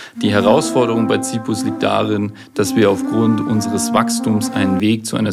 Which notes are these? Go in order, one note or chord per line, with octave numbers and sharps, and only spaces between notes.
A#3
C4
A#3
C4
E4
C4
C4
E4
C4
D4
C4
D4
C4
D4
A#3
C4
A#3
C4
C4